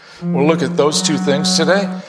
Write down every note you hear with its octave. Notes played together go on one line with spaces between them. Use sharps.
F3
F#3